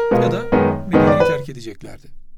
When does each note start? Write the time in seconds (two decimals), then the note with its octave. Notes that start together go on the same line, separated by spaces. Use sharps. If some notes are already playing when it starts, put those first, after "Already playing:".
Already playing: A#4
0.11 B2 G#3 B3 F4
0.52 F#2 D#3 G#3 B3 D#4
0.93 F#2 D#3 G#3 B3 D#4
1.07 D5
1.20 B4